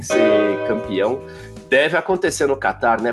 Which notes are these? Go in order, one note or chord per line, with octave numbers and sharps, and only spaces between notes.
D#4 G4 B4 C#5 D#5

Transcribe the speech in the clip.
ser campeão. Deve acontecer no Qatar, né?